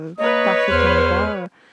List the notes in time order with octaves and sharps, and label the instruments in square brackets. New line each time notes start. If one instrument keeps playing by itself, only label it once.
[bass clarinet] A#3 [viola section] B4 C#5 [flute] D#5 [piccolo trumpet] D#6
[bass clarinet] E2 [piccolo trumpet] C5 [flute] F6